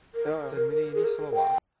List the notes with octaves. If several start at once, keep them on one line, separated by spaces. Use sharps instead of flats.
A#4
A#4
G#4
A#4
G5